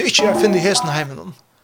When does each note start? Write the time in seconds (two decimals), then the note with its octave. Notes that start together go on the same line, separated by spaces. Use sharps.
0.19 A3 D4 D5 G#5 B5 E6
0.35 F4 D#5 G5
0.75 F#5 B5 D#6 E6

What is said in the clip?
det ikke er finne i hesten heimen,